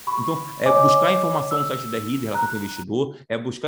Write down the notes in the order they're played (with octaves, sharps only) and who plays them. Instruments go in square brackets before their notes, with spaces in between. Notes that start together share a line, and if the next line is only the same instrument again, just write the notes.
[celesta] B5 C#6
C#5 D#5 G#5 D6
E6
A#5 F#6